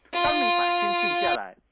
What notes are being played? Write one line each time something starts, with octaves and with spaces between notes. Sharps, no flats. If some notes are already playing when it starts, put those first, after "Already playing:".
F4